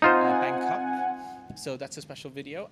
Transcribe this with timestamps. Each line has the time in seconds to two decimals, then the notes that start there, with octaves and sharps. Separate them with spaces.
0.02 C4 D#4 F4 C5 F#5 G#5